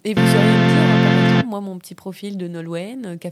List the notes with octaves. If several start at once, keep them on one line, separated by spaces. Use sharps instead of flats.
C3 F3 A3